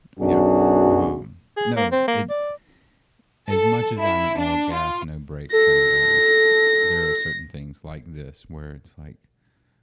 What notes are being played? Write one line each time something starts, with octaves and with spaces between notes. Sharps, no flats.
B1 F#2 D4 F#4 G#4
G#4
A#3
C4
A#3
D5
A4
E4
D4
F4
A4 A#6